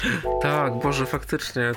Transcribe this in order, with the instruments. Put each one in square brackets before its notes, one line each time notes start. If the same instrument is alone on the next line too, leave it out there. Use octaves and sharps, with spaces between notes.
[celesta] F#4 A4 B4 E5 G5 A5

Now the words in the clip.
Tak, Boże, faktycznie.